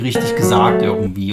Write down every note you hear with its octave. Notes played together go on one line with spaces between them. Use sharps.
A#3
F#3
A3